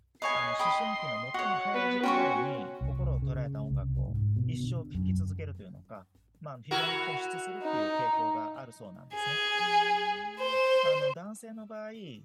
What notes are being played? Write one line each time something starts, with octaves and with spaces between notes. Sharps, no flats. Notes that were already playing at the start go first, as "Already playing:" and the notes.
B4 C#5 D#5 G#5 C7
G5 B5 C6 D#6
F#4 C#5 F#5
B3 B4
C#4 F#4 G5 C6 C#6
C2
C#3
C2
G#2
B2
D3
F#2
E4 F#4 A#4
D#4
G#4
C5